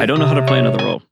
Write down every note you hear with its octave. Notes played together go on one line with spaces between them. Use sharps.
C3 D#6
C#5
G#5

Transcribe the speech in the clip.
I don't know how to play another role.